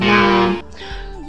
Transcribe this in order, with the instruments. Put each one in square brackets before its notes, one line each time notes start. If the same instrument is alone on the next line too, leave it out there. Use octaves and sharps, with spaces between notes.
[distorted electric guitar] A#2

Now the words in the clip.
那